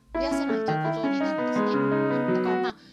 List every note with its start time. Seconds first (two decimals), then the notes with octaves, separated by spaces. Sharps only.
0.14 E4
0.31 C#4
0.49 A3
0.68 D#3
0.84 E4
1.03 C#4
1.20 D#4
1.38 B3
1.56 G#3
1.73 C#3
1.91 D#4
2.10 B3
2.28 F#3
2.45 F#4